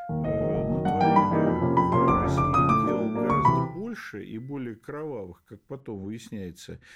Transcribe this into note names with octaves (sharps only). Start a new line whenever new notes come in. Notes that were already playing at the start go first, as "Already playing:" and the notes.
Already playing: F5
D#2 D#3
F#1 D#5
F#2 D#3 F#3
F#1
F#2 D#3 F#3
G2 F#5
E3 G3 A#3 D#4 G5
G2 B5
E3 G3 A#3 D#4
F2
C3 F3 A#3 C#4
F2 B5
C3 F3 A#3 C#4 C6
F1 D6
F2 C#3
F1 D6
F2 C#3 D#6
A2 D6
F#3 A#3 D4
A2
F#3 A#3 D4
D2 C#6
C3 E3 B5